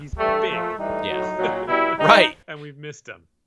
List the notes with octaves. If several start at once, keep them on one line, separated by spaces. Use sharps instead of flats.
G2 E3 G3 A3
A#2 F3 A3
A2 E3 G3 D#4
A2 F#3
A#2 F#3
B2 G3 E4
G#2 E3 G3 D#4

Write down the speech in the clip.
he's big. Yeah. right. and we've missed him.